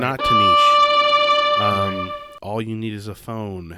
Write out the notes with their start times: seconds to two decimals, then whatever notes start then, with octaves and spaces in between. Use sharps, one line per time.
0.20 D5